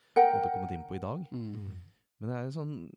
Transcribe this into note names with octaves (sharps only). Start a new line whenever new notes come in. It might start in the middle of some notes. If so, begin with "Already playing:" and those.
A#4 F#5 G5